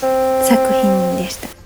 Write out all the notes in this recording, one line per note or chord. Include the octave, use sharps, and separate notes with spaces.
C4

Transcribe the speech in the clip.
作品でした。